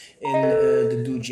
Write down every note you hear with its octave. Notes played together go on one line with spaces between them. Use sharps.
A#5
D#5
A4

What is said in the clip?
in eh, de